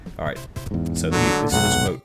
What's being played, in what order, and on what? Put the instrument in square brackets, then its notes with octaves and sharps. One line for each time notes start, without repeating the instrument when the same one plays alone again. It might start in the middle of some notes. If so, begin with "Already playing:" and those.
[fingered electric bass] E2 G#2
[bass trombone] D3 [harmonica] F#3
[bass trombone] B1 [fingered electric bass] F2 B2 G#3 [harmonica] F#5